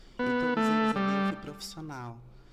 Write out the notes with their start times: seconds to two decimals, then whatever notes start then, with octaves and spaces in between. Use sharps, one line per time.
0.19 B3
0.57 A3
0.96 G3